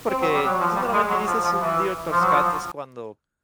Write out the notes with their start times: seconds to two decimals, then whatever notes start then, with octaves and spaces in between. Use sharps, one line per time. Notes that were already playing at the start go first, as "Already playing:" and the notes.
0.09 C4
0.21 F#3
0.34 G3
0.46 F#3
0.60 F3
0.76 G3
0.93 G#3
1.09 F#3
1.27 F3
1.44 F3
1.61 E3
2.11 F3
2.20 F#3
2.29 F3